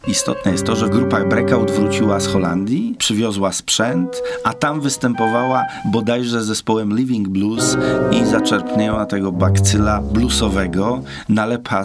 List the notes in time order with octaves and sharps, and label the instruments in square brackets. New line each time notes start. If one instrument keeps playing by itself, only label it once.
[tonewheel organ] C5 C#5
G2 C#3 G3 C#4 G4
[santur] B3 B4
D#5 A#5
[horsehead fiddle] G5
[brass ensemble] B1 [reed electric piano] A2 F#4 F6 [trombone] C3 [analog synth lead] D#4
[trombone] B3 [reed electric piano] C4
[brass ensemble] D#4
[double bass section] G2
C#2